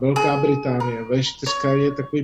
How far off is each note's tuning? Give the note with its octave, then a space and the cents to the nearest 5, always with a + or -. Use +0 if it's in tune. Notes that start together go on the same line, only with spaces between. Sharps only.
G#4 +30
A#4 +35
C#5 +15